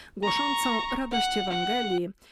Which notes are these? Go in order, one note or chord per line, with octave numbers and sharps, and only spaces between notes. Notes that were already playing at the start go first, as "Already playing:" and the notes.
A#5 C#6
F#5
F#5